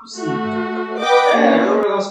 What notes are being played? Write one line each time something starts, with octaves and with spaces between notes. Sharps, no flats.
A3 F#4
B4 D#5 F#5 G5 D6
A#3 B3 C#4 D4